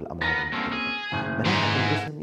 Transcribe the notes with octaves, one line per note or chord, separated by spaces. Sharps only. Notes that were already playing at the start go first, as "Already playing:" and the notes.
E2 B3 F4 A#4 A#6
G2 D3 A#3 C4 C#4
G#4
F#1 D#2 A2 D#3
G#2 E3